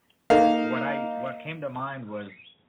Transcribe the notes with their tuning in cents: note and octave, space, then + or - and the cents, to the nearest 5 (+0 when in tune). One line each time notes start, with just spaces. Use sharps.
A#3 +0 D#4 +0 F5 +0